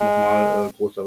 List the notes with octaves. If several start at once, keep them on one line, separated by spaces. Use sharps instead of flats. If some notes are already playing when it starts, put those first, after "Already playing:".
Already playing: G#3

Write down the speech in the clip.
nochmal äh, großer